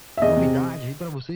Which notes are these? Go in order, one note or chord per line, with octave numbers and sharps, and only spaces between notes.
E5
E2 D#5
C3